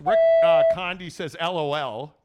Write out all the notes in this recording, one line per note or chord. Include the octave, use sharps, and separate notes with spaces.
F#5
E5